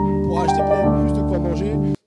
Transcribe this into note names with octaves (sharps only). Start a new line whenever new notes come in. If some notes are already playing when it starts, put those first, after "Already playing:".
Already playing: D#2 D3 G3 A#5
A#5
G5
D5
D5
D2 D3 A3
D3 G3